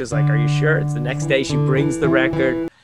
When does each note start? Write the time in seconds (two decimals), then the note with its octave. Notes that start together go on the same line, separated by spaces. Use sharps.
0.12 D3
1.22 E3
1.50 D3
1.77 E3
2.04 E3
2.33 E3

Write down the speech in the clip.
is like, Are you sure? It's the next day. She brings the record.